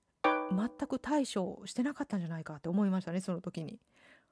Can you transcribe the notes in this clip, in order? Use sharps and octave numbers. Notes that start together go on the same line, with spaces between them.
D#4 B4 C#5 G5 D6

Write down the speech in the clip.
全く対処してなかったんじゃないかって思いましたねその時に。